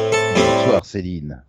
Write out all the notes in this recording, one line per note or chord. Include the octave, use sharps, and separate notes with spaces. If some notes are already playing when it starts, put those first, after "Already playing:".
Already playing: A2 A3 C4
A4
A2 G3 C4